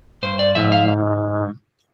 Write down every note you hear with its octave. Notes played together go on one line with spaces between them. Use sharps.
G2 C5
D5
F3 E5
F5